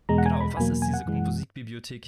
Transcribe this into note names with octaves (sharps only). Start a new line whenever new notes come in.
E2 B2 G#3 A#5
F#5
G#5
A#5
B5
E2 B2 F#3 A#3 G#5
G#5
F#5
F#2 E3 G#3